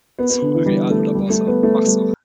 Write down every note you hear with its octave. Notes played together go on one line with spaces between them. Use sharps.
B3
B3
D3
E3
G3
A3
G3
A3
B3
A3
G3